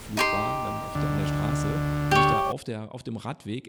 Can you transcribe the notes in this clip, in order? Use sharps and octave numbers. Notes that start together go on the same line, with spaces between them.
D#4 G4 C6
D2 D3
G4 C#5